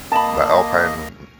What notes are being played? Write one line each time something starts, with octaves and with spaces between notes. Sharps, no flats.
A#3 D#5 A5 B5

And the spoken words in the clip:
the Alpine